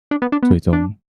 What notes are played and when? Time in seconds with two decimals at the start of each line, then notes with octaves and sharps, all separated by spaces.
0.11 D4
0.22 B3
0.32 D4
0.43 B3
0.73 D4